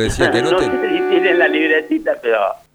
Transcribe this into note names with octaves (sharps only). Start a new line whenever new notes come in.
C#4 D4 F#4